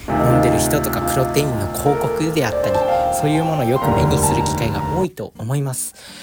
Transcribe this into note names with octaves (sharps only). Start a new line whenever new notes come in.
D2 C3 D#3 F4
D#4
F4
F4
A#4
A4
C5
D5
C5
A5
G5
F5
G5
C6
F1 D#2 D3 G3 A#5
A5
A#5
A#5